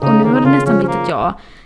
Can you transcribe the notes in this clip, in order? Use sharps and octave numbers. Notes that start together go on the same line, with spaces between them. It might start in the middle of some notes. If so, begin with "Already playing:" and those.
C#3 D#4
D#3 A#3
D#4
C#3 F4
F3 C#4
C#4
A#3